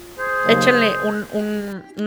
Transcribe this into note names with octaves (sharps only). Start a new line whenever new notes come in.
G#4 C5
D#2 C#3 F#3 A#3